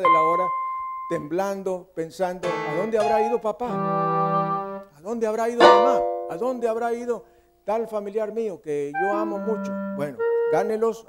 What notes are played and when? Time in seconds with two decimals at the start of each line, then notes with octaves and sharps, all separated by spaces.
0.05 C6
2.43 D#3 E3 A3
3.00 F5 G#5
3.68 E3 G3 G4
5.60 F4 A#4 B4 D5 A#5
8.95 G5
9.12 E4
9.33 G3
10.19 A#4